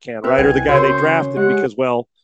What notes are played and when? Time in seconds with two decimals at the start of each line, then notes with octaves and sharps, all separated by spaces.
0.24 C4 B4 C5 E5
0.38 C2 C5 G5 G#5
0.69 C#3 F#4 A#4 C5 C#5
1.37 G#3 G4 F#5